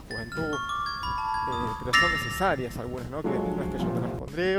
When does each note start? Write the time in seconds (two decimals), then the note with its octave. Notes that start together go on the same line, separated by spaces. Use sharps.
0.11 A6
0.32 F6
0.53 C#6
0.69 D6
0.86 G#6
1.03 B5
1.18 A5
1.34 G#6
1.52 D#6
1.93 D6 E6 A6 A#6 C7 F7
3.24 F#3 G#3 D4 F4 A4 C#5
3.46 F3
3.79 C2 A#2 F3 G3 F4
3.94 E3 E4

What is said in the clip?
juventud, eh, pero son necesarias algunas, ¿no? Que no es que yo te las pondré